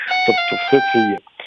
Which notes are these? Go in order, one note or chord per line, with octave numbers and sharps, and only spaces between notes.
F#5
F5
G5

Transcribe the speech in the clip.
Тобто, все це є.